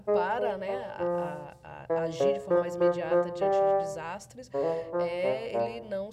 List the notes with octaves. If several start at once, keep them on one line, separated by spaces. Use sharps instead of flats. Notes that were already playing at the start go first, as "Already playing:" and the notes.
G#3
G#3
G3
F3
E3
C#3
F3
F3
F3
G3
C#3
E3
F3
C3
A#2